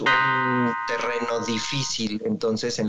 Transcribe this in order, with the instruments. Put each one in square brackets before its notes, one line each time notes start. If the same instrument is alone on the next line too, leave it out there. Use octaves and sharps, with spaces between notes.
[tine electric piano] A#5 C6 D#6 F#6 G6 B6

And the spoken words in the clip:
un terreno difícil, entonces en